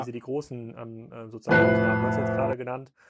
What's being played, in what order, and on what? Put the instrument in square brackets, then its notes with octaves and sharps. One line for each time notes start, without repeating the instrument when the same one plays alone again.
[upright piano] C2 F2 A2 B4 F#6 C7